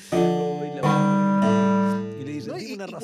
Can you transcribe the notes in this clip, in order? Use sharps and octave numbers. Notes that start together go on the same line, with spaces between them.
D3 F3 F4 D#5
D3 D#3 G3 F#5 B5
A2 E5